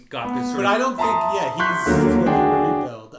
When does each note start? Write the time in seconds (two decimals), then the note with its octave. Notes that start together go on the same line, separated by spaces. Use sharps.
0.25 B3
0.98 E5 A5 A#5 C6 D#6
1.59 C6 C#6 F#6 G6 B6
1.86 D#2 D3 F#3 A#3
2.26 D4 F#4 G#4 G5